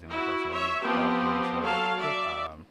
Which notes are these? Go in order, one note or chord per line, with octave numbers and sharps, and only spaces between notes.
E4 F#4
C#5 E5
F3 B3 C4 G4
F#3 A4 F5 A5
D5 E5